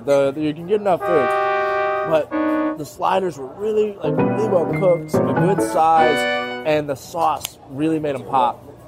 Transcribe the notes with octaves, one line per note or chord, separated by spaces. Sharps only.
F#4 G4 D#5
B3 D4 D#4 C#5
D#3 C4 A4
A#1 B2 G3 C#4 B4 D#7
D#3 C7
G#1 B2 F3 C4 G4 C#5
E3 G#5 F#6
E4 A4 C#5
B3 F#4 D5 F#5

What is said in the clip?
The, the, you can get enough food, but the sliders were really like really well cooked, a good size, and the sauce really made them pop.